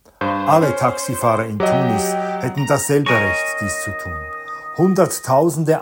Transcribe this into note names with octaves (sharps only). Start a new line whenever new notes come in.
G2 C5
C#4
F#3 G4 D#5
A#5
D#3 C#4 A#4 D#5 G#5 C#6 D#6 A#6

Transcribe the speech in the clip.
Alle Taxifahrer in Tunis hätten dasselbe Recht, dies zu tun. Hunderttausende